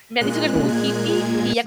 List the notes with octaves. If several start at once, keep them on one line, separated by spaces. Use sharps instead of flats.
A#2 G#3 F#6
G#6
A#2 G#3